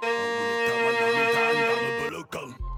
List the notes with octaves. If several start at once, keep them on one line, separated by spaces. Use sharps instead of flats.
A#3
A#3